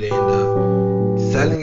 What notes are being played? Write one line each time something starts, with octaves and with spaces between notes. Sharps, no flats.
A2 G4 B4
F#3 C#4
A2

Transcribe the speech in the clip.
they end up selling